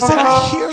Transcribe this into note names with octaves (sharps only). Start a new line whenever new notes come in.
B3
D#4
C#4
C4